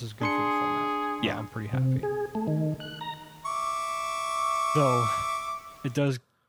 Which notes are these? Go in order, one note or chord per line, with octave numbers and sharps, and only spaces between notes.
D4 G#4 C6 C#7
C3
G#4
A3
D#3
F#6
A#5
E5 C#6 D6